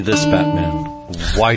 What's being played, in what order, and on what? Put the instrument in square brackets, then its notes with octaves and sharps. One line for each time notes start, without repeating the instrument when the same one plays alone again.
[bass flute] D#3 [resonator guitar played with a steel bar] D4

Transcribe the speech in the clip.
this, Batman. Why